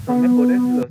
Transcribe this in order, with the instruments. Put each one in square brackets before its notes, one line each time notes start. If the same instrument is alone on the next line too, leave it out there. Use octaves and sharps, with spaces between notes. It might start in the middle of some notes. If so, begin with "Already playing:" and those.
[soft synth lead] B3